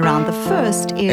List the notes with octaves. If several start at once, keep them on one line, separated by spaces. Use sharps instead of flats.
A3 E6
F3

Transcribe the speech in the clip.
around. The first is